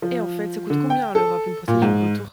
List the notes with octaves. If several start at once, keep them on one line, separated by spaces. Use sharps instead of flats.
F3
D3
G5
A4
A#2
G#2